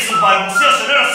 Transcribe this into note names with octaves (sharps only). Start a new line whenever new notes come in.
E6
D#6
F6
E6